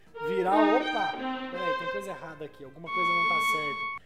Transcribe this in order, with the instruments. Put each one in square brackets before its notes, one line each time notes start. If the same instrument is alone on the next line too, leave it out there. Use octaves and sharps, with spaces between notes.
[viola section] A#4
D#4
G5
C4
C5
[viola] C#6